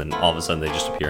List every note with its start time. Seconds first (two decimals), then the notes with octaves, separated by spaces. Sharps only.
0.11 A3 B3 E4 F4
0.66 A3 A#3 C4 G#4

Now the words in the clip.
then all of a sudden they just appear